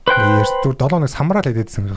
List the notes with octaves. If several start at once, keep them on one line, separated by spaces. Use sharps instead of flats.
B4 C5 G5 F#6